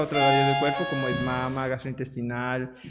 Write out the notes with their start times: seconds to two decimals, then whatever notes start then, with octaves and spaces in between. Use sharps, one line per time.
0.14 F5 G#5
0.75 C#5